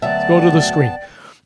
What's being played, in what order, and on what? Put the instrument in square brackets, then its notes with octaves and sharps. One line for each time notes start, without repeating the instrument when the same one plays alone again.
[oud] D2 F#3 E5 [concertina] B3 A5 [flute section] D5 G5